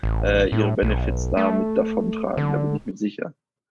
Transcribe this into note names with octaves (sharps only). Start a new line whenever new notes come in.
A1
A2
B1
A3
D3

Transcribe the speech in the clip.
äh, ihre Benefits da mit davon tragen. Da bin ich mir sicher.